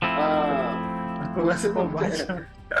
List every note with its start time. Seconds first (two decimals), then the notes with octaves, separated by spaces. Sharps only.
0.02 F3 A3 C4 E4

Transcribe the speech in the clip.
ah, A conversa Você com o não- Batman.